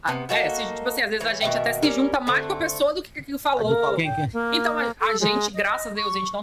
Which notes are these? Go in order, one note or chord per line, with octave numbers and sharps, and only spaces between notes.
C3 B3
A#3 D#4 F#4 A4
E3 C#4
B2 D#3 E5 G5
G3 C#4 A#4
D3 A3 C4
A#4
G5
A#3
A4
G#3
D#5
C#6